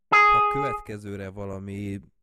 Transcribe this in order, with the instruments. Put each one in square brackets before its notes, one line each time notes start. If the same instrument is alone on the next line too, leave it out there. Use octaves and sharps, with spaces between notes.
[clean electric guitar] G#4